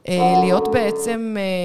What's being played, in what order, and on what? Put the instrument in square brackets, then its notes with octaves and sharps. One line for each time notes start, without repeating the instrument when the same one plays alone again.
[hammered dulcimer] F#2 D3